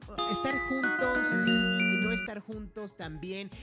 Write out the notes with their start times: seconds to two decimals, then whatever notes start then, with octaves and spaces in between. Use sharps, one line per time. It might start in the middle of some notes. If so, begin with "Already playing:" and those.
0.18 F4 G#4 D#6
0.50 B6
0.83 D#4 F#4 F#6
0.99 D4 F4
1.15 B3 D#4 F#6
1.32 F#3 A#3
1.47 F#3 A#3 F7
1.80 D7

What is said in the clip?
estar juntos, sí, no estar juntos también.